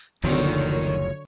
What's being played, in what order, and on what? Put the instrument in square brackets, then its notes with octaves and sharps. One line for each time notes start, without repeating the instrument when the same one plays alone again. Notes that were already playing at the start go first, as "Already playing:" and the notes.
[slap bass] F#1 D2 F3 [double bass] D3 F#3 [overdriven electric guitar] D#3 [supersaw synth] C#5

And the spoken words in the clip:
Eh,